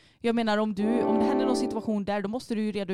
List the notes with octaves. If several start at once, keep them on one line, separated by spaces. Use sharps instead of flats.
A2 A3 C4 D4 E4 G4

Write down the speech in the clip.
Jag menar om, du, om det händer någon situation där då måste du ju reda